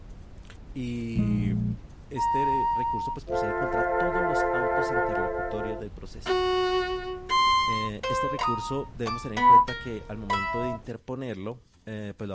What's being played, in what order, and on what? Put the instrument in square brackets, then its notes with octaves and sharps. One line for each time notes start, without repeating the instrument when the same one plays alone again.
[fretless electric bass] A#1 G#3
[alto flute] A#5
[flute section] F4 A4 C5 E5
[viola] F#4
C6
[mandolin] C5
A#5 B5 D#6
A5 D6
B3 B5
A#4
E5 B5